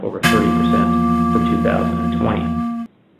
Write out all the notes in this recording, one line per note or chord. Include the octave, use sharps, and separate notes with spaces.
E2 F3 A#3